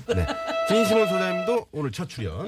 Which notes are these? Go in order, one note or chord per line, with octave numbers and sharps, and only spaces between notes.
E5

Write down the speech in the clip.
네. 진심원 소장님도 오늘 첫 출연.